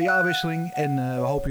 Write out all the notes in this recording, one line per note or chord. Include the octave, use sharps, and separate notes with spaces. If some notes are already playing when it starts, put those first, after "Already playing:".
Already playing: F5
F#6
F#5
F#5
C#5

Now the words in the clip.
jaarwisseling. En we hopen